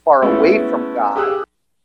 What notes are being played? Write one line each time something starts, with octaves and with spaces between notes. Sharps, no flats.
G#3 A3 B3 C#4 E4 A4
G4 G#4 D#6 E6 F#6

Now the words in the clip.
far away from God